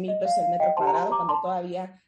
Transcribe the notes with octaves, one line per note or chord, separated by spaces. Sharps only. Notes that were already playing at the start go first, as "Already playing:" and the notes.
D#5
F5
F5
D#5 G5
G4 C5 A5 C6
A#5
A5 C6
A#5 D6
A5 C6